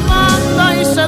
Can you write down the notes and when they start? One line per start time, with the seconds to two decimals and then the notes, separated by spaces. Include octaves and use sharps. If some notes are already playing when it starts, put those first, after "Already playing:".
0.15 F2 C4
0.27 C4
0.32 C#4
0.50 C3 F3 D#4
0.67 C#4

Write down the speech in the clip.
mantas y se